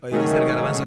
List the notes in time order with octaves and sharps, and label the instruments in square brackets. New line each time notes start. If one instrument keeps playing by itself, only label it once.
[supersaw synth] G#2 F#3 A3 C#4 G#4 [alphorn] D#3